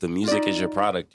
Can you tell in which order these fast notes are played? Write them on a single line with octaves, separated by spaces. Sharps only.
F4 D5 D#4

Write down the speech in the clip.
The music is your product.